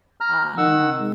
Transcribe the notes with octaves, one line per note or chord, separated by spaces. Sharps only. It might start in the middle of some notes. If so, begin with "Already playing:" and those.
A#5 F6
D#3 F#5 E6